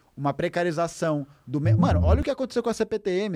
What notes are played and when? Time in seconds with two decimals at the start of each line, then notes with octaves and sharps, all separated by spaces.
1.65 A2
1.78 F3
1.90 F2
2.05 D#2